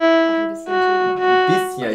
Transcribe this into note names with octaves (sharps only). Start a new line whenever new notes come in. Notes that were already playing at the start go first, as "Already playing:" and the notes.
Already playing: E4
F#4
F#4